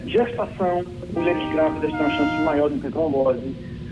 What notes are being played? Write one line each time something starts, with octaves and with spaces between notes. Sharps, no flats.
D#4 G4
F5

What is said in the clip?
Gestação, mulheres grávidas têm uma chance maior de ter trombose.